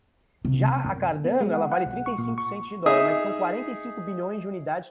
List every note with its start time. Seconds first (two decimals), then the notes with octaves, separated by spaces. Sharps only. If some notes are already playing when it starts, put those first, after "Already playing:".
0.45 C3
0.84 F#2
1.24 B3
1.40 G#3
1.54 F#5
1.72 F#5
1.86 B1
2.06 C#6
2.18 A#2
2.38 C#6
2.86 D#4 G#4 E5 D#6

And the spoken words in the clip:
Já a Cardano, ela vale 35 centos de dólar, mas são 45 bilhões de unidades